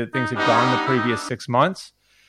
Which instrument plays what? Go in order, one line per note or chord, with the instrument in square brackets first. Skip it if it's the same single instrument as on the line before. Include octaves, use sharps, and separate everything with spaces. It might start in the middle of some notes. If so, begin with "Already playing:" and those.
[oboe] D#4
[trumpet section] G3 B3 D#4 G4 [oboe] D4
[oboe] D4
C#4
D4
E4
D#4
D4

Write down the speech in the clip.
that things had gone the previous six months.